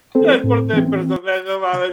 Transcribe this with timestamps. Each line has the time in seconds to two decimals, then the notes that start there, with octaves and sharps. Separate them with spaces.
0.15 C4 A4 C5
0.44 A2
0.73 E3 C4